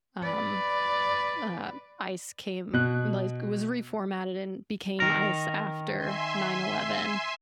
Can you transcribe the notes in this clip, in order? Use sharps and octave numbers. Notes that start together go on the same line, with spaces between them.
B4 D5
B2 F#6
D#3 A#4
E5 G#5 C6